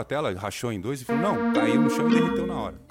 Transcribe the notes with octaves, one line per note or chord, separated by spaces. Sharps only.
A#3
D4 D#4 C5
G#3 C4 A#4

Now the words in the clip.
a tela, rachou em dois? Ele falou, não, caiu no chão e derreteu na hora.